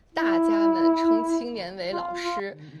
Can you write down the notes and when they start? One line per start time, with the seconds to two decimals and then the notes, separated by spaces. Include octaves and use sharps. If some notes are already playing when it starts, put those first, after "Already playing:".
0.15 E4
1.92 F4
2.21 F4